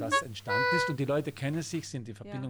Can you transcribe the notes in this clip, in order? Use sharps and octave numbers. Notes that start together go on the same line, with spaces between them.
C#5
B4